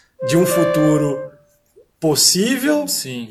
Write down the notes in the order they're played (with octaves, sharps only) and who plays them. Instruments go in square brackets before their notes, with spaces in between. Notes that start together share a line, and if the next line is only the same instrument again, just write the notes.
[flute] C5
[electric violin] D5